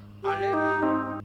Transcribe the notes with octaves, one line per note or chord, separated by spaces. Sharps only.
G4
D#4
C4